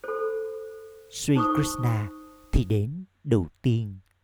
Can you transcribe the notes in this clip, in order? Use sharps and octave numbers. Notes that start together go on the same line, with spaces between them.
A4 C5
D#4 C5 C#6 D#6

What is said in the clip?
Sri Krishna thì đến đầu tiên